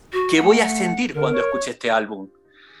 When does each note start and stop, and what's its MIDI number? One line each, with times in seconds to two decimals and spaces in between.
0.13 0.33 66
0.36 0.96 57
0.36 1.00 78
1.15 1.28 50
1.15 1.49 70
1.33 1.64 73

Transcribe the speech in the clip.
¿qué voy a sentir cuando escuche este álbum?